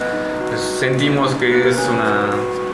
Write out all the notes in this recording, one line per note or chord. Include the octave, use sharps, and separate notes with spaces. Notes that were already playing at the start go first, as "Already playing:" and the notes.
Already playing: B3 B4 D#5
D#4
F#4
F#4
A#3
D#4
A#3 B4
A#4
C#4 B4
F#4 B4
F#4